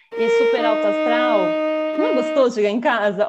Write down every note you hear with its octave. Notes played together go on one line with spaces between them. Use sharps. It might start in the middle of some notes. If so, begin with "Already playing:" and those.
A#4
D#4
D#4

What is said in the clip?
e é super alto astral, não é gostoso chegar em casa?